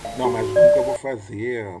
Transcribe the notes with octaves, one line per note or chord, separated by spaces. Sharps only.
F5
F#4
D5